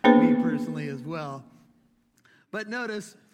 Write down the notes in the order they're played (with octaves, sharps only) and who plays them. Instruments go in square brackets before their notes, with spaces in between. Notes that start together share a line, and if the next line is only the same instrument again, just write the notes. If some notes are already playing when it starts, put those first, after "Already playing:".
[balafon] A#3 B3 D4 G#4 B4 C5